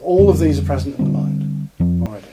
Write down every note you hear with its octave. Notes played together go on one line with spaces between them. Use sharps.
F2 D3 G3 C4
D3 G3 C4
F2 F3 C4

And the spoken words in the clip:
All of these are present in the mind already.